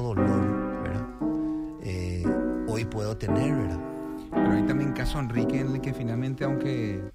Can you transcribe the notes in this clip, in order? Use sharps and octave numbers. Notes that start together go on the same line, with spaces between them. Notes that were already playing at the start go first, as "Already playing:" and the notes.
B2 G3 C4 D#4
D#3 A3 D#4
F#3 B3 D#4
C3 D#3 A3
E3 G3 B3 D#4
C3 D#3 F#3 B3
F#3 C4 D#4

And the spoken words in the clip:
dolor, ¿verdad? Hoy puedo tener, ¿verdad? Pero hay también caso Enrique en el que finalmente, aunque